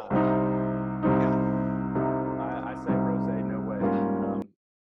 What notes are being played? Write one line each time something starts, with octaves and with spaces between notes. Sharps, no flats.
C2 C3 G3 C4 D#4
C2 C3 G3 C4 D#4
C2 C3 G3 C4 D#4
C2 C3 G3 C4 D#4
G#2 G3 A#3 C#4 F4